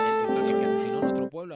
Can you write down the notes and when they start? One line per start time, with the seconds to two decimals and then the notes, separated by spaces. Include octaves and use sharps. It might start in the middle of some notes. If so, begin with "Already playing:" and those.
Already playing: A3 A4
0.29 G3 C4 G4
0.41 A3
0.53 G3
0.65 A3
1.02 G3 C4